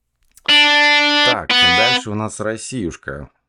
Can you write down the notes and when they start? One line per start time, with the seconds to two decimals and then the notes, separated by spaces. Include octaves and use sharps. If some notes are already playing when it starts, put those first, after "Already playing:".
0.49 D4
1.51 B3